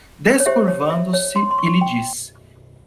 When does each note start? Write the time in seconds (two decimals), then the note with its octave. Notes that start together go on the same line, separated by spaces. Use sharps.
0.40 C#5
0.46 G4 C5 E5
0.68 C#5
0.90 E5
1.14 C#5
1.36 C6
1.51 C6
1.58 C#6
1.81 G5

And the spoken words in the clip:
descurvando-se, e lhe disse: